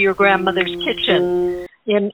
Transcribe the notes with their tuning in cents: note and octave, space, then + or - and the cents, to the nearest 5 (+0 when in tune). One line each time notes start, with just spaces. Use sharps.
F3 -5
F3 +30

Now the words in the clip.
your grandmother's kitchen in,